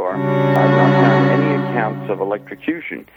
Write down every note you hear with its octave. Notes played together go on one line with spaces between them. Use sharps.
C#3 G3 D4 F#4